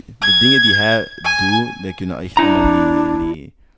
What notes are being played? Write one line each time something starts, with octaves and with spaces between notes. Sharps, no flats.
G#6
G#5
D4 E4 A#5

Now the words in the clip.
de dingen die hij doet, dat kunnen echt allemaal niet, niet,